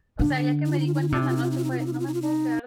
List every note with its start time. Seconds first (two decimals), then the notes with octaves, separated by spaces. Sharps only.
0.20 D3 D4
0.65 D#4
0.72 F4
0.79 D#4
0.87 F4
0.94 D#4
1.01 F4
1.09 D#4
1.12 C3 F4
1.22 D#4
1.29 F4
1.37 D#4
1.43 F4
1.51 D#4
1.57 F4
1.64 D#4
1.72 F4
1.79 D#4
1.86 F4
1.93 D#4
2.00 F4
2.07 D#4
2.14 F4
2.22 D#4